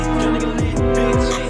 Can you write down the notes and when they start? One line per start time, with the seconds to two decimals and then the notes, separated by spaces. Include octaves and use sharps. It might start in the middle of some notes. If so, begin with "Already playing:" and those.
Already playing: E3 B3 D#4 A4
0.73 B3 E4 G4 C5